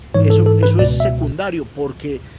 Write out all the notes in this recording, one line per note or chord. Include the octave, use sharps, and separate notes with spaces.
G#2 E3 C#5
A4
A4
B4
C#2 B2 D5
E5